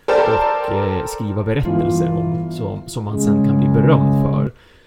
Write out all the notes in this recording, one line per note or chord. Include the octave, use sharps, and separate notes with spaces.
A4 A#4 C5 D5 G5 A5
G1 E3 F4
C#3 G#3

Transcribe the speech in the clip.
och eh, skriva berättelser om, som, som man sen kan bli berömd för.